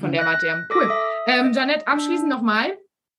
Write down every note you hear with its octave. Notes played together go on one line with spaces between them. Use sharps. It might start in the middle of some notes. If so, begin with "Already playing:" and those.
F#6 A#6
A4 D6 A#6
E5 D#6
D#5
D4